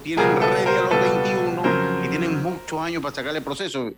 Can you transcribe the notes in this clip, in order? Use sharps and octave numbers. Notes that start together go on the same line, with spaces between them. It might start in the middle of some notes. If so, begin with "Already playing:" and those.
C#2 B2 G3 G#4 A#4
A4 B4
A#4 C5
C#2 B2 G3 A4 B4
F2 C#3 F#3 A#4 C5